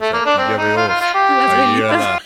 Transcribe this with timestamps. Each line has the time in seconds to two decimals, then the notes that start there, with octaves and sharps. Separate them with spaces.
0.01 A3
0.13 A#3
0.26 D4
0.38 C4
0.58 D#4
0.76 F4
0.88 F4
1.01 F4
1.14 G4
1.89 F4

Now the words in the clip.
O sea, aquí ya veo Las ahí velitas. a la,